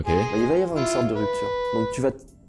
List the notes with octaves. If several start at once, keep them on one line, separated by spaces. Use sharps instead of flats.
G#4 G#5 C6
E4 F4
B4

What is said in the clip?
bah, il va y avoir une sorte de rupture. Donc tu vas, te-